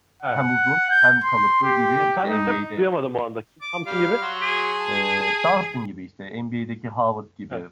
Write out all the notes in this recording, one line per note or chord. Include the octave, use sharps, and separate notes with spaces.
F#5
G6
C6
G4
D#4
D6
G3 F5
F#3 F#4 C6
G#4
A5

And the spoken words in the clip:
Ha. hem uzun hem kalıplı iri işte Efendim de NBA'de duyamadım o anda. Tam kim gibi? e, Dunstan gibi işte NBA'deki Howard gibi Evet.